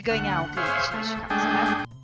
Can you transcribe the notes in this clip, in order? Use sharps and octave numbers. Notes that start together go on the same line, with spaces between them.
D2 F#5
G#4 C5 C#5 E5 F5
A3
G#3 A3 D4 G#4 G5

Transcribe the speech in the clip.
ganhar um cliente neste caso, né?